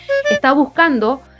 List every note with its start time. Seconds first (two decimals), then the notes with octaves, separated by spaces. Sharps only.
0.09 C#5
0.24 D5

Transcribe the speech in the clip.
Está buscando